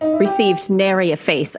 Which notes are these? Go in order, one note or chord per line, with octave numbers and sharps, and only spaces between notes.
D#4
E4
G4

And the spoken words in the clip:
received nary a face.